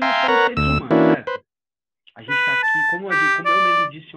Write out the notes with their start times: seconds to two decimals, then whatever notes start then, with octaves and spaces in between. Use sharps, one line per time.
0.02 E5 F5 G5 G#5 A#5 C6
0.28 A#4 B4 C#5 F#5 A#5
0.57 D2 E6
0.91 E3 A#3 C#4 D4 E4 F#4
1.27 B4 C5
2.30 B4
2.63 A5
3.11 G4
3.46 D5